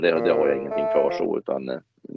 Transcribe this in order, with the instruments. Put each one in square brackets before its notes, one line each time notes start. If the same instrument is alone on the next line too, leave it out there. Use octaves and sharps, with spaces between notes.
[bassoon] A#2
A3
F3